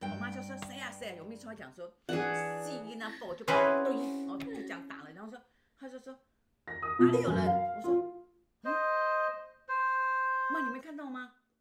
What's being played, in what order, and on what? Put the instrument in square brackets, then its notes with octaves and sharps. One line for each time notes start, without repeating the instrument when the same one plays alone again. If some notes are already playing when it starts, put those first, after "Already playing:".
[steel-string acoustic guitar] G2 G5
[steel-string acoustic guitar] E3 D4 [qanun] G#4 F#5
[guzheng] C4 C#4 E4 F#4 G#4 B4
[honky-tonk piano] A#6
D#6
B2
B4
F#2
F5
F4
[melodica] C5 D#5
C5